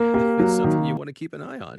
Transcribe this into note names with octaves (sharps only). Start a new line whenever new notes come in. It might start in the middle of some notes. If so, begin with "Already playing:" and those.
Already playing: A#3
A#3 G4
F#3
D#3